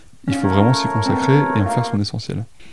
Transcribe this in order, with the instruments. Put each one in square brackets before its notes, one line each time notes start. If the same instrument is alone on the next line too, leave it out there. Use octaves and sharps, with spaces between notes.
[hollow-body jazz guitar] C#4 F4
[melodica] A3 A#4 C#5
[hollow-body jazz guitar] B3 C4
[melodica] A#3 [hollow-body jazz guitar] F4 A#4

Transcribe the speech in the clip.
il faut vraiment s'y consacrer et en faire son essentiel.